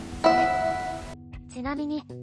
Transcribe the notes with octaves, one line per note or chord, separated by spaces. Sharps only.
E4 E5 F#5 B6